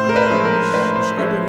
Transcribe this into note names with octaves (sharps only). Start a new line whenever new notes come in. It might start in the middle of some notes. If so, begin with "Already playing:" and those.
Already playing: A2 C5
A#4
B4
F3 G#3 C#4 E4
A#4
A2 B4
C5
F3 G#3 C#4 E4